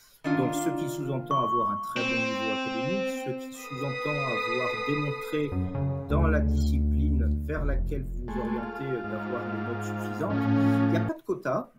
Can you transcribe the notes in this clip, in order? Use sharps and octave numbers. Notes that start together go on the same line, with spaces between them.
D#3 D4 F4
C#6
C4
A4 B4 D#6 B6 C7
F#2
C#3
D2
F1
G#3 A3
F4
G#2
A2 F3 C#4